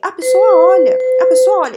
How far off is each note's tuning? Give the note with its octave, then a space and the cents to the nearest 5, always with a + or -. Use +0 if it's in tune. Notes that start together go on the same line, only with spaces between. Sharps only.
C5 -35
C5 -35